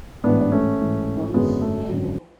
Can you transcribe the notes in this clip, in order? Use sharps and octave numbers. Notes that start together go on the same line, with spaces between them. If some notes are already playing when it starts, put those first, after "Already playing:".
A1 G#2 E3 B3 D4
D4
A3 C#4
A1 G#2 E3
G#1 F#2 D3 F#3 G#3 B3
A3
G#1 F#2 D3 F#3